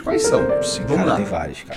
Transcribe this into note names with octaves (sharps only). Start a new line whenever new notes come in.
A4
A#4
C5
D5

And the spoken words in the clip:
Quais são? Sim, Vamos cara, lá. tem várias, cara.